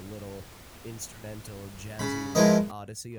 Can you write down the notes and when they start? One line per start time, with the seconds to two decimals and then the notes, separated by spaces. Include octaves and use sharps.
1.99 C#3 B5
2.35 F3 G#3 E4 A#4 B4 D#5